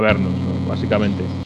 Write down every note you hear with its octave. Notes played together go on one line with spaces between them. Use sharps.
F#2 C3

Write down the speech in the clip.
vernos, ¿no? básicamente.